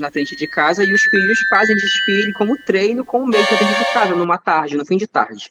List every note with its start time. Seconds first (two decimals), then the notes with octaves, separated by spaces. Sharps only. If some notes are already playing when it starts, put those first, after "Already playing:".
0.17 A#6
0.83 A6
0.95 A6
1.16 G6
1.55 B6
1.87 F#7
3.34 C#5 D5 F5 G5 A#5